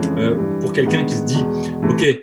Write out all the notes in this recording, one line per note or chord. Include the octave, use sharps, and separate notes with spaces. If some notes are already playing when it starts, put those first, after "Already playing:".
Already playing: F2 C#3 E3 G#3 C4
G2 E3 G3
G2 D#3 G#3 B3
E2 B2 G#3
C3 E3 A3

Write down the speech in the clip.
euh, pour quelqu'un qui se dit ok,